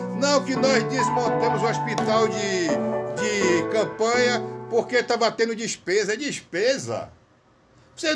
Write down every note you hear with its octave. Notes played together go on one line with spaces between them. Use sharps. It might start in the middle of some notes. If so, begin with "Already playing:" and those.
Already playing: B2 F#3 B3
D3 A3
B5
A5
F#5
D3 B3 E5
A5
F#5
A5
B2 A3 F#5
E5
B2 A3 D5
D5
B4
A2 A3 B4
B2 A3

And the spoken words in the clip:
não que nós desmontamos o hospital de, de campanha porque estava tendo despesa. É despesa. Vocês